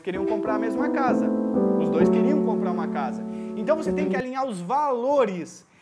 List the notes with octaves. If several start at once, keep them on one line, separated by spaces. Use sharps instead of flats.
E4 G4
C4 E4
B3 D#4
A3 C4
G3 B3
F#3 A3
F#3
G3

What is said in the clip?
queriam comprar a mesma casa. Os dois queriam comprar uma casa. Então você tem que alinhar os valores.